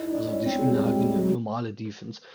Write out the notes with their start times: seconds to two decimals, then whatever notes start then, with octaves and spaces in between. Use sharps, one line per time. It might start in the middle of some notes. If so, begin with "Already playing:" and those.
Already playing: D#4 E4
0.10 D4
0.28 C#4
0.46 C4
0.59 G#3
0.69 G3
0.92 G3
1.16 F#3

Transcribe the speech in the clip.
Also die spielen dann halt wie eine normale Defense.